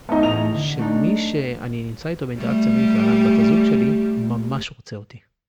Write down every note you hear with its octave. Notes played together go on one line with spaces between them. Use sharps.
A3 B3 D#4
E2 A2 D#5 F7
D3
A3 D4 D#4
G3 A3 G4